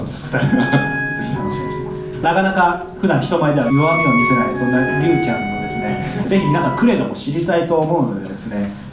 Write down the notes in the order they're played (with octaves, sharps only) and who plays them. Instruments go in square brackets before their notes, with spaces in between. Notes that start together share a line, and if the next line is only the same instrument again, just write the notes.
[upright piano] D#3
C#3
[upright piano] B2 [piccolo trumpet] G#5
[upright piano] C#3
D#3
[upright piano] F#3 [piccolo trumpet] B5
[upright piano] D#3
G#3
F#3
F#3
F#3
[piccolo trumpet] D#6
C#6
[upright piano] G#3
F#3
C#3
B2
[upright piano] C#3 [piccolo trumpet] G#5
[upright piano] B2
G#2
F#2
[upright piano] G#2 [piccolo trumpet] F#5
[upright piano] G#2
B2
G#2
D#3
F#3
F#3
C#3
B2
G#2
B2
[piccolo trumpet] B5
[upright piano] C#3
D#3
F#3
G#3